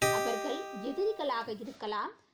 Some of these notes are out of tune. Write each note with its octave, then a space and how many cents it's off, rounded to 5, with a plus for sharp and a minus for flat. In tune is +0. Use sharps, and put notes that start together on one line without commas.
G4 +0 D#5 +0